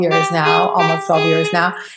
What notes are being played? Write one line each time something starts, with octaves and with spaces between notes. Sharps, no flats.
G4
G#4
G4
G#4